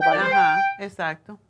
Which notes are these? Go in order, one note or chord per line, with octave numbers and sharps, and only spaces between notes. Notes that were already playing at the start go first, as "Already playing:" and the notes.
G5
D5
C5
G5